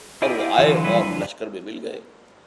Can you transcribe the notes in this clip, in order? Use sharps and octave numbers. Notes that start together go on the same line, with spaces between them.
E4 F4 G4 D5 D#5
D3 E3 F#3 F4 A4
E3 G3 G#4 A4 B4
F2 D4 A4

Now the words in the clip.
اور وہ آئے اور لشکر میں مل گئے۔